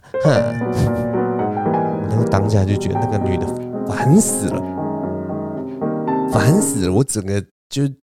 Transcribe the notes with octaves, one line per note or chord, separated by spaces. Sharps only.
C5
C#5
A#2 D5
F#3 B3
A#2
F#3 B3
G#2 F#5
G5
E3 G3 A#3
G#5
G#2
E3 G3 A#3
E2
B2 G3
E2 G5
B2 G3
B2
G#3 C4
B2 G#5
G#3 C4
F#2
D#3 G#3
F#2
D#3 G#3
C3
D#3 G3 A#3
C3 A5
D#3 G3 A#3
C#3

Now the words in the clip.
哼，我那个当下就觉得那个女的烦死了，烦死了，我整个就